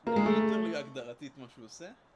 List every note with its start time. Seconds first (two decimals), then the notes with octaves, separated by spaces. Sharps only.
0.07 A#3
0.16 G#3
0.26 A3